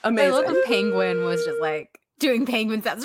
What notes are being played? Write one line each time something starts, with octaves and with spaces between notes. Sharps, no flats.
C#5
C5
C5
A#4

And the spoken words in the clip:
Amazing. I love the penguin was just like doing penguin sounds.